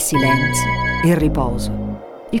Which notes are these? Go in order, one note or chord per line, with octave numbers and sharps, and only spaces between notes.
B1 B5 G#6 C#7
G#1